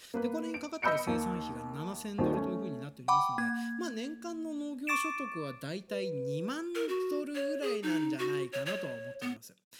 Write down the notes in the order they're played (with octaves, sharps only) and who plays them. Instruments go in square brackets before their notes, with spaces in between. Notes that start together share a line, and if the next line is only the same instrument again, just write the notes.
[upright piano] A#3 B3 B4
D7
D#5 B5 E6 G6 C#7 D7
D#2 A#3
D#2 A#2 D#3 F#3 C4
A3 C#4
[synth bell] F#5 G5 B5 D6
A#3 G#6
C#6 D6 A6 D7 E7
[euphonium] B4
[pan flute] A#4
F#4
C#5
G#4
D#4
F#4
C#5
C#5
B3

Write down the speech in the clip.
で、これにかかっている生産費が7000ドルという風になっておりますので、まあ、年間の農業所得は大体2万ドルぐらいなんじゃないかなとは思っております。